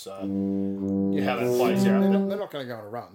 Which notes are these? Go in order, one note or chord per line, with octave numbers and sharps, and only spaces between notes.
G2
G2
B2
G3